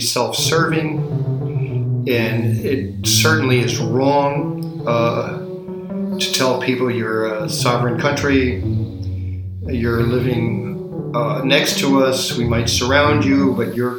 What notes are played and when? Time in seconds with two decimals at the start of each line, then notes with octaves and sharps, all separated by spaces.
0.38 D3
0.45 C3
0.49 D3
0.56 E3
0.60 F#3
0.72 E3
0.82 D3
0.97 D3
1.12 C3
1.26 C3
1.41 D3
1.56 C3
1.70 B2
2.15 A2
2.25 B2
2.35 A2
2.59 G2
2.67 F#2
2.74 G2
3.03 A2
3.47 B2
3.58 C3
3.69 D3
3.80 E3
4.30 D3
4.35 E3
4.80 D3
4.94 E3
5.09 F#3
5.23 F#3
5.68 F#3
5.90 G3
6.12 F#3
7.40 E3
7.44 D3
7.59 C3
7.74 C3
7.88 E3
8.00 F#3
8.11 G2
8.22 F#2
8.32 E2
8.47 F#2
8.62 A2
8.77 F#2
9.66 E2
9.76 E2
9.87 F#2
9.99 C3
10.09 D3
10.32 E3
10.46 G3
10.54 F#3
10.92 E3
10.98 D3
11.42 E3
11.57 F#3
11.71 G3
11.86 F#3
12.31 D3
12.45 E2
12.60 F#2
12.89 F#2
13.04 A2
13.18 G3
13.32 G3
13.41 F#3
13.59 F#3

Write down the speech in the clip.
self serving, and it certainly is wrong uh, to tell people you're a sovereign country, you're living uh, next to us, we might surround you, but your